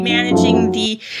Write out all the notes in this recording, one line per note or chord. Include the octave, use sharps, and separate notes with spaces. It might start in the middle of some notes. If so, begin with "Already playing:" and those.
Already playing: F#3
D#4
F#2 F3 A3 F4
F#4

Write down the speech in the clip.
managing the